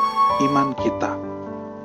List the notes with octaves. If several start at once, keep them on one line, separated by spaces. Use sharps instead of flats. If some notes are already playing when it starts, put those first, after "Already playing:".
Already playing: C#6
C#6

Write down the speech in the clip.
iman kita.